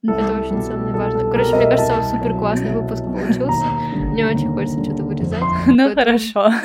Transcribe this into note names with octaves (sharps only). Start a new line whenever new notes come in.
C2 A4
B2 G3
C2 A4
A4
B2 G3 A#4
D#5
E5
C2 A5
B2 F#3
C2
B2 F#3
D#2 A#5
D3 G3
D#2
D3 G3
F2
C6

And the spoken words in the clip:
это Мгм. очень ценно и важно. Короче, мне кажется, супер классный выпуск получился. Мне очень хочется что-то вырезать. Ну, хорошо.